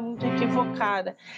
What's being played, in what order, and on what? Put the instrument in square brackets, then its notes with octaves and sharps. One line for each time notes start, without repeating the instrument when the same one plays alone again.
[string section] C3 F#3 A3 C4